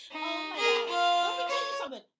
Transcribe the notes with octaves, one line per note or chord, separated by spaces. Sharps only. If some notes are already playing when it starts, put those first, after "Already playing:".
D#4
G#4 A#4
F4 F5
C#5